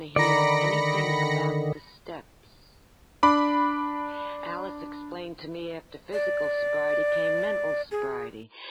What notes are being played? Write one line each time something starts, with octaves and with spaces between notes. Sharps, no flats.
D3 D#3 D5 A#5 B5 A#6 C#7
D4 B5 D6
D5
G#4